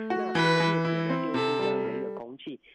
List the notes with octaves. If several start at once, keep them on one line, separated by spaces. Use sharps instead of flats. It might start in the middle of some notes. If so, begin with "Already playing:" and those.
Already playing: A3
F#4
E3 B4
E3
E4
C4
C3 A4
G3
G3